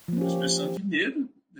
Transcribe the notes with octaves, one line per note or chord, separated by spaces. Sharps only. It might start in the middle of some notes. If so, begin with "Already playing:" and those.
F3 A#3 C#4 G4